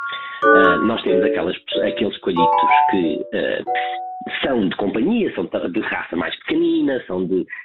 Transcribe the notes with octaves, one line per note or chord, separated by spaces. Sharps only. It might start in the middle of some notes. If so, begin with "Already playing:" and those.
Already playing: C#6 F6
D4 F4 A4 C#5 D6 F#6
C#6 F6
D4 F4 A4 C#5
F4 B4 D5
F4 B4 D5 A5 C#6
G#5 B5
F#5 A5
F4 B4 D5
F4 B4 D5 F#5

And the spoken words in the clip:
Uh, nós temos aquelas, aqueles coelhitos que uh, são de companhia, são de raça mais pequenina, são de